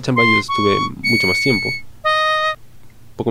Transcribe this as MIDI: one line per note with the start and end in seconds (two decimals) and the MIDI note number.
0.16 0.38 84
0.49 0.85 85
1.04 1.77 97
2.04 2.51 75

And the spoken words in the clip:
chamba yo estuve mucho más tiempo, poco